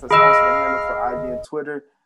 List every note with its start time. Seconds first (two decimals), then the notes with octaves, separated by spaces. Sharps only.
0.11 G#4 D#5 F5 B5 E6